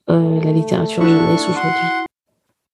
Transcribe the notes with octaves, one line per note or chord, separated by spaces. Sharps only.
A3
D4 E4 F#4 C#6
F#5 C6